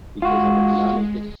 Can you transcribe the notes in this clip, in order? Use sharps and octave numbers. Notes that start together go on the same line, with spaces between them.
G#3 F4 F#4